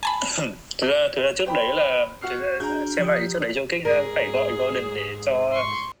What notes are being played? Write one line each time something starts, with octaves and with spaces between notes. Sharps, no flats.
G#5 A5 B5
C5 G5 B5
F#4 F6 C7
D4 F#4 G#4 A#5 G6
F3 G4 D#6
G#2 G#4 A#4
C6 C#6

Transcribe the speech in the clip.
thực ra thực ra trước đấy là thực ra xem lại thì trước đấy Jokic phải gọi Golden để cho